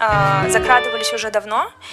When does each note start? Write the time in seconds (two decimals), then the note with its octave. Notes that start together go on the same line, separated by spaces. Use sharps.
0.12 B2 D3 D4 D#4
0.42 F#3 F#4 E5
0.65 A4 D5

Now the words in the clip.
закрадывались уже давно,